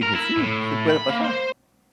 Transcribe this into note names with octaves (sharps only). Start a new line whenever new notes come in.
A#4
E4
A2
B5
A#3
C5